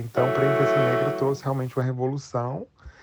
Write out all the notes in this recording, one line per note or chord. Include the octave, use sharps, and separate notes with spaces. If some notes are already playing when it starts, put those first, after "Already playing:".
E3 F#3 A3 F#4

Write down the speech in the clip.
Então, para a imprensa negra, trouxe realmente uma revolução